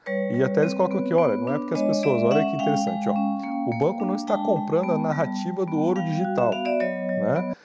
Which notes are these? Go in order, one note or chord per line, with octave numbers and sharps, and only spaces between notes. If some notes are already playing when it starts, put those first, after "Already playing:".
G3 B4 C#5
G3
C4
B3
B3
D4
G#3 C#5 D#5
G#3 D5 E5
C#4 E5 F#5
G#3 F5 G5
G#3
C#4
A#3
A#3
D4
G#3 G5 A5
G#3
B3
G3
G3
B3
G3 F5 G5
F#4
E5
B3 F5
D5 E5
F#3 C#5 D#5
F#3
B3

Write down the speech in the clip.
E até eles colocam aqui, olha, não é porque as pessoas, olha que interessante, ó, o banco não está comprando a narrativa do ouro digital, né?